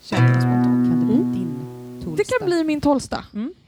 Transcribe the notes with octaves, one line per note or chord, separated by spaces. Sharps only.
B2 E4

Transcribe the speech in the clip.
känner jag spontant. Kan det bli Mm. din toolsta? Det kan bli min tolsta, Mm.